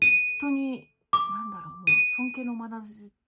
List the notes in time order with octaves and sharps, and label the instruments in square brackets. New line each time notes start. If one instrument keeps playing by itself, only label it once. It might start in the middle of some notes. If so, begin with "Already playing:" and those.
[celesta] D#7
D6
D#7